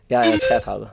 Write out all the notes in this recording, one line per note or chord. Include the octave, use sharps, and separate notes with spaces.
E4
D#4
C5